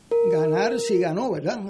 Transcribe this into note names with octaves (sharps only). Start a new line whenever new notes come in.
A#4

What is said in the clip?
ganar si ganó, ¿verdad?